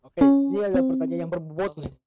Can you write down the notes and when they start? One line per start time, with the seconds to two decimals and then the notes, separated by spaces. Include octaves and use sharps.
0.21 C#4
0.74 C4